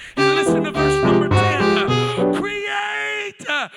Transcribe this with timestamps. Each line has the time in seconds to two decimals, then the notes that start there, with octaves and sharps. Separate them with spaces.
0.17 C#3 G4
0.46 E3 G#3 B3 E4
0.75 D2 G4
1.02 C3 F3 G#3
1.31 G#2 F#4
1.59 F3 G#3 G4
1.88 B2 G#4
2.17 F#3 B3 D4 G4